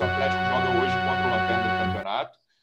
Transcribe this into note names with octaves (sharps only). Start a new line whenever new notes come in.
F#2 F#4